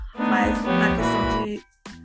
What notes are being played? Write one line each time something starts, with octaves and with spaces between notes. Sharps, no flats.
A3 B3 D4 D#4
F3 B3 G4 C#5
A#2 E3 F#4 B5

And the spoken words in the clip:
Mas na questão de,